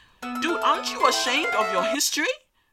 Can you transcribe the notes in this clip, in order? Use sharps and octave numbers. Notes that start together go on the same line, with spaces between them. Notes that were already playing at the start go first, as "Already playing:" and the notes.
B3 E6
E6
E4 A4 F6
E6
B3 D#6
C#6
E4 A4 C6
G5
C#4 F#5
F#5
F5
F#4 A4
E5
C#4